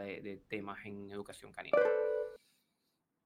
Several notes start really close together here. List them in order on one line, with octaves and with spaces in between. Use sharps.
D5 B4 C5 A4